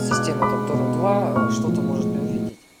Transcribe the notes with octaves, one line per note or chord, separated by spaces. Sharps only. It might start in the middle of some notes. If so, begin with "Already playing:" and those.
Already playing: B2 G#3 F6 G#6
B2 D6 F#6
G#3 B5 D6
B2
G#3
A2 C#6 F6
F3
G#3
A2